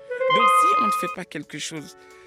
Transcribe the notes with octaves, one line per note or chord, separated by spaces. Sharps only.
B4
C5
C6
D#6